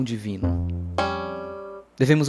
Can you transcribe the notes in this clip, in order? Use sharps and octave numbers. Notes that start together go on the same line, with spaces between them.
F2
G3 C#4